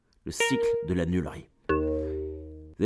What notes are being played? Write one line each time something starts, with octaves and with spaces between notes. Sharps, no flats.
A#4
D#2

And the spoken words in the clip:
Le cycle de la nullerie. Vous